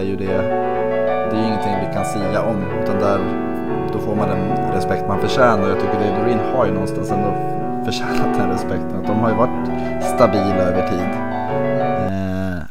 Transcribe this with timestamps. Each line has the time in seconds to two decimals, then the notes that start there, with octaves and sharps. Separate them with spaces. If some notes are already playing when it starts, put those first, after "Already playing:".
Already playing: B2 A3
0.26 B2 A3 A4 C#5
0.38 A4 C#5
0.50 F#4 A4
0.62 G4 B4
0.74 B2 F#3 A3 A4 C#5
0.91 C#5 E5
1.07 D5 F#5
1.23 B2 F#3 A3
1.35 F#5 A5
1.48 F#5 A5
1.60 F#5 A5
1.72 C#3 E3 A3 E5 G5
1.96 D5 F#5
2.21 C#3 E3 A3 B4 D5
2.61 B4
2.69 A2 F#3 B3 A4 C#5
2.86 G4 B4
2.94 A4
3.02 E4 G4
3.19 A2 F#3 B3
3.67 E2 C#3 F#3 A3
4.16 E2 C#3 F#3 A3 F#4
4.32 E4
4.49 F#4
4.65 F#2 E3 A3
5.14 F#2 E3 A3 G4 B4
5.30 A4 C#5
5.57 D5
5.62 B2 F#3 A3 A4 C#5
5.75 G4 B4
5.87 F#4 A4
5.99 E4 G4
6.11 B2 F#3 A3 E4 G4
6.35 E4
6.60 C#3 E3 A3
7.09 C#3 E3 A3 F#4
7.58 B2 G3 B3
8.06 B2 G3 B3 E4 G4
8.18 F#4 A4
8.31 G4 B4
8.55 F#2 E3 B3
9.04 F#2 E3 B3 F#5 A5
9.28 G5 B5
9.52 E2 B2 G3
9.69 E5 G5
9.85 E5 G5
10.01 E2 B2 G3 D5 F#5
10.18 E5 G5
10.34 D5 F#5
10.50 A2 G3 B3 C#5 E5
10.74 D5 F#5
10.99 A2 G3 B3 E5 G5
11.15 G5 B5
11.31 F#5 A5
11.47 C#3 F#3 B3 A4 C#5
11.64 C#5 E5
11.80 D5 F#5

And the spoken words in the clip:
ju det det är ju ingenting vi kan sia om utan där då får man den respekt man förtjänar. Jag tycker Dave Doreen har ju någonstans ändå förtjänat den respekten att de har ju varit stabila över tid. Mm. Eh,